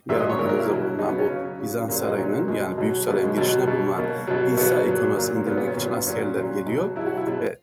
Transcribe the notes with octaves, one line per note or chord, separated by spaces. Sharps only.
A#2 F#3 E5
D#5
C#5
A#2 F#3 A#4
A#4
E4
B2 F#3
B2 F#3 D#4
B3
C#4
C#3 F#3
C#3 F#3
A#2 F#3 A#3
D#4
A#2 F#3 C#4
A#3
B2 F#3 G#3
B2 F#3
B2 F#3 A#3
G#3
B2 F#3
B2 F#3
B2 F#3 A#3
B2 F#3
A#3
B2 F#3 B3
A#2 F#3
A#2 F#3 A#3
A#3
A#2 F#3 B3
B3
C#4
A#2 F#3 B3
A#2 F#3 C#4
A#2 F#3
B2 F#3
B2 F#3 E4
F#4
E4
B2 F#3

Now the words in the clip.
Yarımadamızda bulunan bu Bizans Sarayı'nın yani Büyük Saray'ın girişine bulunan İsa ikonası indirmek için askerler geliyor ve